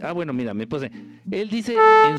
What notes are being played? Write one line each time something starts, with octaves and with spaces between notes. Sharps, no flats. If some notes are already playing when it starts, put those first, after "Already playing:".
A4